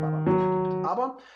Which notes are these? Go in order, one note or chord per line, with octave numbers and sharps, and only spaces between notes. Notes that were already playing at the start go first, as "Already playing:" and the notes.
Already playing: D#3
F#3